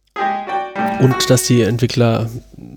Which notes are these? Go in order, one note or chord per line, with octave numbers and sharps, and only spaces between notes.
G#3 G4 G#4
F#4 D5 G5
A2 G3
F#4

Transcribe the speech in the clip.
Und dass die Entwickler